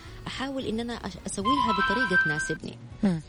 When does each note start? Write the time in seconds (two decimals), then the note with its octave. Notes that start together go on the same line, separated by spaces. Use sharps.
1.45 C6
1.56 B5
1.68 E6
1.79 G6